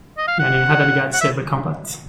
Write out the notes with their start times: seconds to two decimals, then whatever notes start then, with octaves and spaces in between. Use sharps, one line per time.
0.18 D#5
0.27 F5
0.39 F#5
1.13 F#5
1.21 E5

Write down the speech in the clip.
يعني هذا اللي قاعد يصير بال combat